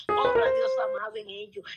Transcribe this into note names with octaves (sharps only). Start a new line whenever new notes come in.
G#4
B4
A#4
C5